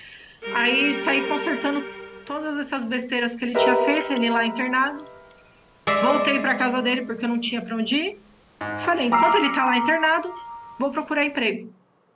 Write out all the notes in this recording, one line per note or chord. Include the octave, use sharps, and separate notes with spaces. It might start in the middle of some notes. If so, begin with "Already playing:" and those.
G3 A#4
G4 A#4 B4 D#5 E5
G#3 D5 E5
G#2
A#5 D6 E6 F6 C7